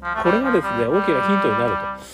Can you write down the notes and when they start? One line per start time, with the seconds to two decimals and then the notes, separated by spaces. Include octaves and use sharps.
0.04 F3
0.15 A3
0.24 G3
0.44 F3
0.63 G3
0.93 G3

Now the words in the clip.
これがですね大きなヒントになると